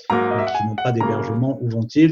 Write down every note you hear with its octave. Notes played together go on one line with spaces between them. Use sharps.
G#2 F#3 A#3 A#5
D#5
E5
F#5
G#5
F#5
C#3 F#3 A#3 A#5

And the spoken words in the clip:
euh, qui n'ont pas d'hébergement, où vont-ils?